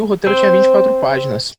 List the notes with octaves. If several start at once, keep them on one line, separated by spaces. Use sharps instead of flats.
C4 C5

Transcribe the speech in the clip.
o roteiro tinha 24 páginas.